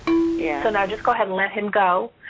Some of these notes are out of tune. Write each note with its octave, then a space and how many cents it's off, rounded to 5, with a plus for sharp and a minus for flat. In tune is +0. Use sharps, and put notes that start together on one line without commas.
E4 +15